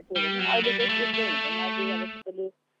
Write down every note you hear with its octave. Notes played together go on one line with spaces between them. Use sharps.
G3
F#3
G3
G3
A3
A3